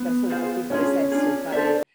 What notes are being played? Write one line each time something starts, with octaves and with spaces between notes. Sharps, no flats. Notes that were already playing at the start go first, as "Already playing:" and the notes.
Already playing: B3
F4 G#4 C5 F5
C#4 D4 F4 G#4
D4 F4 G#4
D4 A4 C5 E5